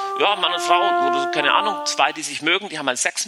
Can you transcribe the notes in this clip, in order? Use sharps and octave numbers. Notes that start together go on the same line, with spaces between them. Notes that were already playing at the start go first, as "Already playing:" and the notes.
Already playing: G4
F4
D4